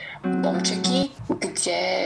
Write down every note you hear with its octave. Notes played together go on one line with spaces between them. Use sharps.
F#3 C4
A2
F#3